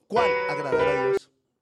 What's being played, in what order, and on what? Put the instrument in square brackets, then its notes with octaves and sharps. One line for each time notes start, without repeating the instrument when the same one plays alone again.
[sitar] F#3 [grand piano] B4
[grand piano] A#4
[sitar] G3 [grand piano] B4